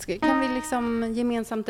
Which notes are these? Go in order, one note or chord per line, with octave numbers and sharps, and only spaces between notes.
D#4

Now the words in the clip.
Kan vi liksom gemensamt